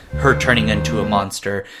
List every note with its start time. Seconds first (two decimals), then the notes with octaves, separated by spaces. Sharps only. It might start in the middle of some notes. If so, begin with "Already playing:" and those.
0.13 D2 C5
0.28 D3
0.43 D2
0.57 D#2 C5
0.73 D#3
0.88 D#2
1.03 G#3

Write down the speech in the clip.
her turning into a monster.